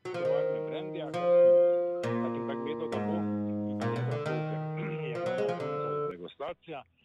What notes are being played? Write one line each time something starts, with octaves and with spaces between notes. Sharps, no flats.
F#3
F3
D#3
F3
A#2
G#2
A#2
B2
D3
D#3
F3
F#3
G#3
F3
D3